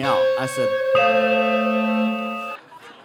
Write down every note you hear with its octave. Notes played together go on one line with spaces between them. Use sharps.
C5 C#5
A3 C#5 F5 D#6 E7